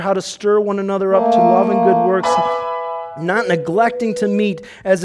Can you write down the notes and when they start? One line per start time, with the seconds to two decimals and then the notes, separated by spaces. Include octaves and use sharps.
1.10 A3 A#3
2.23 B4 E5 G#5 B5 D6
3.34 B4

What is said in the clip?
how to stir one another up to love and good works not neglecting to meet, as